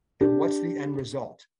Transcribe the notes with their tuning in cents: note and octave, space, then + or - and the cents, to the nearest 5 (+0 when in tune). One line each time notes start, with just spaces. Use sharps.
D4 +0 G4 +0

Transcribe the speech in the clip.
and what's the end result?